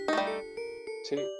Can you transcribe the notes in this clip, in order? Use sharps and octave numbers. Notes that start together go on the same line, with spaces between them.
G3 A3 D#4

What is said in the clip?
Sí,